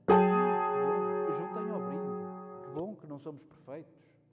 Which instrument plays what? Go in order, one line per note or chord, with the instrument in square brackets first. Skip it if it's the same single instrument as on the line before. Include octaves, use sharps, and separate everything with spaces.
[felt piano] F#3 G#4 G5 A5